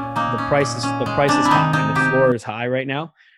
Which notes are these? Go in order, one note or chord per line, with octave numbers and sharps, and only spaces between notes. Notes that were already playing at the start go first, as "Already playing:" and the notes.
Already playing: A#2 C#4
A#3 D#4
C#4
A#2
C#4
G#3
C3 D4
E4
D#3 D#4
C3 D#4
C3 G4